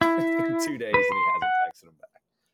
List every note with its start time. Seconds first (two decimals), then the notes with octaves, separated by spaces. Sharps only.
0.01 E4
0.94 B4
1.12 C6
1.42 F#5